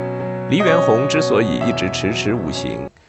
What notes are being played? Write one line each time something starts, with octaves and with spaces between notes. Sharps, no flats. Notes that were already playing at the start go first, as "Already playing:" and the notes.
Already playing: B2 F#3 C#4
F#3
D#5
C#4 C#5
B2 C#5
E2 E5
F#3
C#4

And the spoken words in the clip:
黎元洪之所以一直迟迟无行，